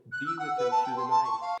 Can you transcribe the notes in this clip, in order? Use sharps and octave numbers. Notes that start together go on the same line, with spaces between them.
F#6
E6
F#5
B4
A5
G5
C6
A5
C#6
F5